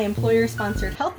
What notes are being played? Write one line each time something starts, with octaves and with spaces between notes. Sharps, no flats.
A#2
F#6
G1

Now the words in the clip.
employer sponsored health